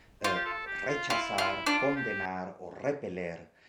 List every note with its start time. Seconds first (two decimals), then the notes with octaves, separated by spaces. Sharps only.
0.23 F4 C5
0.35 G4
0.45 A4
0.66 G4
0.88 F4
1.10 E4 F4
1.38 E4 F4
1.67 D4 F4
1.96 G4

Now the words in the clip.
eh, rechazar, condenar o repeler